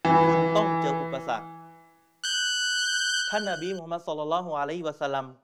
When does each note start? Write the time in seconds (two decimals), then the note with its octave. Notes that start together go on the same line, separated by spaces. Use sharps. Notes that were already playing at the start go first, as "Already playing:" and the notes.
0.05 E3
2.24 F#6 G6